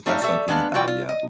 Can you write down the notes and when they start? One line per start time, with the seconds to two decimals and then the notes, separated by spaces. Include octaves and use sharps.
0.06 G3 A3 D#4 E5 F5
0.22 G3 F#4 A4 E5
0.48 G#3 B3 D4 B4 F5
0.74 E3 F4 F#4 D5 G5
0.88 F4
1.09 D#5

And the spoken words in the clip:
presto anche in Italia.